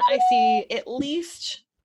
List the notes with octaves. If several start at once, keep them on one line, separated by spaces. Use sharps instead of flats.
B5
C#5
F#5